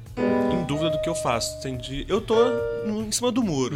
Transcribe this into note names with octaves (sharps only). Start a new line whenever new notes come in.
G3 G#3 B3
D#5
A#4 D5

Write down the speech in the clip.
em dúvida do que eu faço. Tem dia... Eu tô no- em cima do muro.